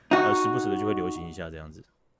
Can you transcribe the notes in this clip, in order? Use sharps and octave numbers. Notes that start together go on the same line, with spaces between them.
D#4 F#4